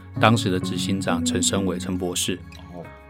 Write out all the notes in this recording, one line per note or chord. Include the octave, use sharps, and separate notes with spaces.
A2 C#3
F#3
B3
F#3